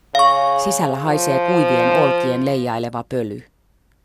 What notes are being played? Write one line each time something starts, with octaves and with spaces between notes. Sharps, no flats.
C#3 F5 C#6
F3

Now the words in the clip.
Sisällä haisee kuivien olkien leijaileva pöly.